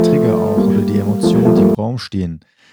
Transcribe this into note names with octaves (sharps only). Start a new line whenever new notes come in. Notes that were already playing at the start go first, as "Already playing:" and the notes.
Already playing: F3 A3
G3 A#3
F3 A3
G3 A#3
F3 A3
G3 A#3